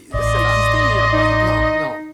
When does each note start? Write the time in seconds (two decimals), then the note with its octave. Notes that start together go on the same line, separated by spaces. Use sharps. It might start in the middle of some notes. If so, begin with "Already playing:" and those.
0.14 A1 D5 D#5 C6
1.13 D#4